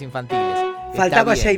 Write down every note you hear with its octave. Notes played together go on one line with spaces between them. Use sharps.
F#4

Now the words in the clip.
infantiles. Faltaba. Jay